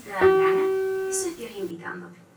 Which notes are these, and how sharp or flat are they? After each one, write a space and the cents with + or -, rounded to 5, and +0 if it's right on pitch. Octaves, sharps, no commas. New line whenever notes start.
G4 -45